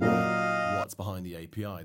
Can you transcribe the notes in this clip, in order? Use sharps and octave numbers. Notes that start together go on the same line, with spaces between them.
A#2 F#3 A#3 D#5 F5